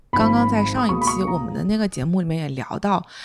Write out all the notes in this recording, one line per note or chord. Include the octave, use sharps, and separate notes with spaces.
G#1 G#2 F3 B5
D#6
C#2 B2 A#3 C#6
B5
C#6
A#5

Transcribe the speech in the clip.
刚刚在上一期我们的那个节目里面也聊到，